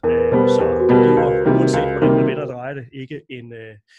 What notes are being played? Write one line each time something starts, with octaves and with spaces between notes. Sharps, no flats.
E2 A#4
B4
B2 G3 B3 C5
B4
E2 G4
F#4
B2 G3 B3
A#4
C#2
C3 D#3 G3 A#3
C#2
C3 D#3 G3 A#3